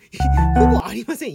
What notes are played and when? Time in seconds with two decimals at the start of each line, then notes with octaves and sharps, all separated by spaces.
0.20 C#2 F#5
0.37 E3 A5
0.56 B3 F#5